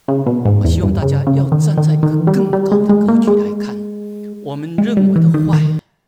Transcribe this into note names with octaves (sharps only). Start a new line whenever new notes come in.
C#3
B2
G#2
E2
G2
C#3
C#3
D#3
D#3
D#3
E3
G3
G3
G#3
G#3
A#3
G#3
G#3
G3
E3
D#3
D#3